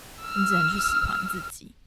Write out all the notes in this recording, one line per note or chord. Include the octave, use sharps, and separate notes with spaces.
E6 F6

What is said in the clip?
你只能去喜欢自己。